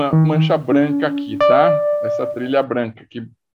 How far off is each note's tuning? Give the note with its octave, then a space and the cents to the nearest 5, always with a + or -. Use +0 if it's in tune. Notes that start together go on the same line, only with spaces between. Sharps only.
D#3 +40
C#4 +40
D5 +5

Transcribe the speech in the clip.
mancha branca aqui, tá? Essa trilha branca que